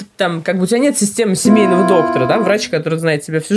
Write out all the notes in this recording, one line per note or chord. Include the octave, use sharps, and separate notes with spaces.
B3 E4 F4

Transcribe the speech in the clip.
там как бы у тебя нет системы семейного доктора, да, врач, который знает тебя всю